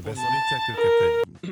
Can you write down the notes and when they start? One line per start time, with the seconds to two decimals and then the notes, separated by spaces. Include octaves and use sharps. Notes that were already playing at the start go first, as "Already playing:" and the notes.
0.18 A5
0.75 A#4